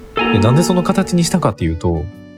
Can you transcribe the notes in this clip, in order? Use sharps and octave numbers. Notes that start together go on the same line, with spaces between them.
A#3 F#4 A4 G#5 A#5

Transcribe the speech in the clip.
で、なんでその形にしたかっていうと、